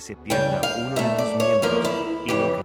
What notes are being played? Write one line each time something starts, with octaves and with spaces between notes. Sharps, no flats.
F2 C#3 G3 G5
F5
A#2 A3 E5
D5
C#5
E2 D3 F3 A#3 A#4
E4
F2 C#3 E3 G4